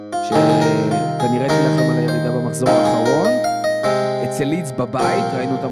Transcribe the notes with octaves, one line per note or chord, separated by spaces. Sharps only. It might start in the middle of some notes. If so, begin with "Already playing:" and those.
Already playing: G#2
F4
C2 C3 D#3 C4 D#4 G#4
G#4
A#4
F4
G#4
D#2 D#3 G#3 D#4 A#4
D#5
C5
A#2 G#3 C4 D#4 F4
G#4
A#4
D#5
F5
D#5
C3 G#3 C4
C2 A#2 F3 C4 F4